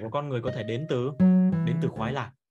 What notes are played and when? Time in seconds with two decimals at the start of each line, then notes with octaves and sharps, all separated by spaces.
0.47 D#5
1.20 F#3
1.52 E3
1.96 D2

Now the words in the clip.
của con người có thể đến từ đến từ khoái lạc